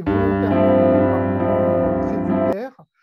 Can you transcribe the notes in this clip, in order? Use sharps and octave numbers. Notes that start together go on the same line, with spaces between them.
G2
F3 C4 E4
G2
F3 C4 E4
G2
F3 C4 E4